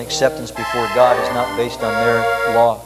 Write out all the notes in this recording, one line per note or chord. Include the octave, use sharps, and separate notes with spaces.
D#3
E5 G#5 A5 C6
B3 G4 C#5 D#5 A5
G2 D4 C6
C3
A#4 C#5 F5